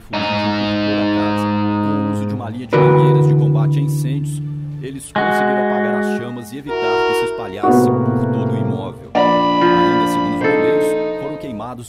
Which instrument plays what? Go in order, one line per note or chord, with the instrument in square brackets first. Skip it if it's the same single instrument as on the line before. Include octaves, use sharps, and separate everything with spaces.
[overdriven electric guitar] G#2 D#4
[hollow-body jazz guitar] D3 E3 F#4 A#4 B4
[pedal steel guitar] G#3 F#4
[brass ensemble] E4 F#4 A#4
[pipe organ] A2 C3 A#3 [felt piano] B3 F#4
[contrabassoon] A#1 [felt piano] D5 [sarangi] B5
[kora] F3
[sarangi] D#4 [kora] A4 C5